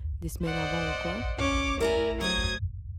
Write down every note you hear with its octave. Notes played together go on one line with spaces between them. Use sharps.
C5 D5 D#5 F#5
C#4 C#5 D6
A3 E4 A#4 D5 G#5 A#5
F#3 F#4 C5 D#6 G#6